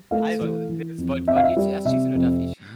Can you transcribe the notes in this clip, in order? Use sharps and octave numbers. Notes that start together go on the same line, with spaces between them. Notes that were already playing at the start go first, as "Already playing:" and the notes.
A3 F5
E3
E3
F2
C4 E5
F5
E5
G3
C3 E5
F2